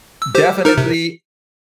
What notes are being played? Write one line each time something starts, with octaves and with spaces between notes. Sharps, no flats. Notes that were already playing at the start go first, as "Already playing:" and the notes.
E6
G4 C5
D#4 A#4
C3